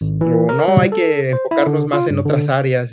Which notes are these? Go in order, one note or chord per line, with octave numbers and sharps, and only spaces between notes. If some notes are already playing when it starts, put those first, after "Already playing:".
G#1
E3
A#4
G3
A4
C5
E4
D3
F4
G2
D3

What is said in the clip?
O no, hay que enfocarnos más en otras áreas.